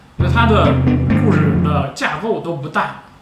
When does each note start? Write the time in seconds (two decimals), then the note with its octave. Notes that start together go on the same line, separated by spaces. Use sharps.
0.20 E2 C3
0.64 E2 C3 A3 C4
0.87 B3 D4
1.10 G2 A3 C4
1.14 D3
1.32 F3 A3
1.55 F2 D3